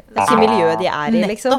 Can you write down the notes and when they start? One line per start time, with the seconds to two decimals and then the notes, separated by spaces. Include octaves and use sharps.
0.18 G2
0.28 D3
0.38 F2
0.48 A2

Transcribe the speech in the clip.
Ja, til miljøet de er i, liksom.